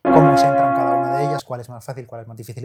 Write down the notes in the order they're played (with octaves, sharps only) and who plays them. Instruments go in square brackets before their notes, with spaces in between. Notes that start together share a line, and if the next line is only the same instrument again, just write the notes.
[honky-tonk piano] C#4 F4